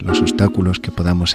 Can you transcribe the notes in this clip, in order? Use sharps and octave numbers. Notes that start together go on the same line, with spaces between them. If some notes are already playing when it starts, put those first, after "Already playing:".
A#3 B3 D#4 F4 G4 G#4